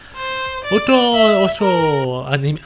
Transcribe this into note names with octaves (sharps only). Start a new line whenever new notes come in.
C5
D5
E5
A#4